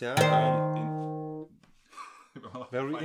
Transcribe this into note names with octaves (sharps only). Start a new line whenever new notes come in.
D#3 C5